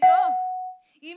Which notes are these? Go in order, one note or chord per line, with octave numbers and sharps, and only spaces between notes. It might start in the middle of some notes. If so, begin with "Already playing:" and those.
F#5